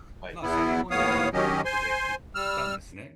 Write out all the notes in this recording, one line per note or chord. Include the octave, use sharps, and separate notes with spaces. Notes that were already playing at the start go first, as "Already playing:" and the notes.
E2 B3 E4
D#2 A2 B3 C#5 F5 D#6
D#3 F#3 C#4 G4 D#5
C5 G#5 C6
G3 E6 F6